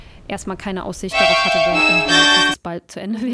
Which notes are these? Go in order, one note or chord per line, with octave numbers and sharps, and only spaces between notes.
E5 F5 G5 C#6
D#4 G#4 E6
D4 F#4 G6 A6 A#6